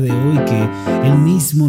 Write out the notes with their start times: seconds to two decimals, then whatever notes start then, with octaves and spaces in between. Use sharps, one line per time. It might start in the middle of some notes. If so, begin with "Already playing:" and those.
0.09 G2
0.35 F3 A3 C4 G4
0.60 G2
0.86 F3 A3 C4 G4
1.11 F2